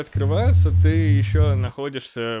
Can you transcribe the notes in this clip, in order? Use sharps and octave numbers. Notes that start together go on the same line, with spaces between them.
G2
F2
F2
G2
G#2
F2
G2